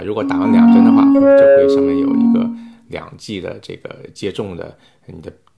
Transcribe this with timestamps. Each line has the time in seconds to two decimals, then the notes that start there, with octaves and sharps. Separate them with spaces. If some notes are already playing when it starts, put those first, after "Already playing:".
0.21 C#4
0.45 A#3
0.68 C#4
0.92 C#4
1.15 C#5
1.38 G#4
1.62 C#4
1.85 C#4
2.09 A#3